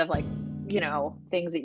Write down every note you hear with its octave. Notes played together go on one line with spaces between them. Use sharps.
F2 D3 G#3 B3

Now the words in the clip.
of like you know things that